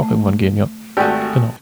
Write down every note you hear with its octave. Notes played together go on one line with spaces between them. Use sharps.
A3
G#1 A3 F#4 G4 D5 G#5